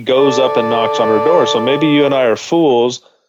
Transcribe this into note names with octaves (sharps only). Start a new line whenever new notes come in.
A4 D5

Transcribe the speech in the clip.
goes up and knocks on her door. So maybe you and I are fools